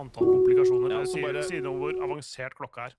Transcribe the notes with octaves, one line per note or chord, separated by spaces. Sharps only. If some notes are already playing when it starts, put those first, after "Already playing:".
F#4